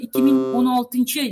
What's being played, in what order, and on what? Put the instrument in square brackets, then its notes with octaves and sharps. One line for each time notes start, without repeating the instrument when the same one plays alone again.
[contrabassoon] C3